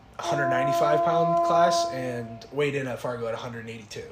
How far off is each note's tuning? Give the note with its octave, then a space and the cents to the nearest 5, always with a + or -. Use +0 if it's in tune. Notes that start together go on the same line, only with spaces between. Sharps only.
F4 -45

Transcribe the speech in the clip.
195 pound class and weighed in at Fargo at 182.